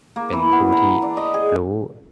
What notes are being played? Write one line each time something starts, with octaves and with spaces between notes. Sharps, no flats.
A#3
E3
B3
A#5
D4
D#5
G#4